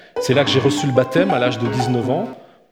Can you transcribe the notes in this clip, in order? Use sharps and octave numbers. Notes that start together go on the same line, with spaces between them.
B4
A1
G#1
G2
G5
C5
C#4
F#5
A2
C#2
F#5
C3